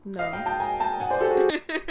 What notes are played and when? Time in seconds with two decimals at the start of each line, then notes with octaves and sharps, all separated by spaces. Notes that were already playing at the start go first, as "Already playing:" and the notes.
0.19 D#5 F5
0.33 F5 G5
0.46 G5 A5
0.60 G#5 A#5
0.80 G5 A5
1.00 F#5 G#5
1.10 C5 D5
1.21 G4 A4
1.30 F#4 G#4